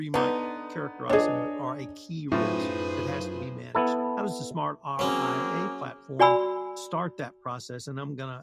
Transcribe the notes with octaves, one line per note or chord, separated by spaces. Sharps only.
D3 B3 D#4
D4 G#4 C#5 D#5
F#2 A2 D#4 F4 G#4 B4 C5
B3 E4 A4
F#3 A#3 C4 C#4 G#4
F#4 D5 G#5 B5 E6